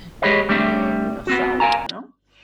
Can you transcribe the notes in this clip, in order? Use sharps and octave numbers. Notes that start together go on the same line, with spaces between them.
G#3 G4 G#4 B4 C#5 D#5
G3 A3 C4 D4 E5
B3 C4 F#4
A#4 F5 G#5 A#5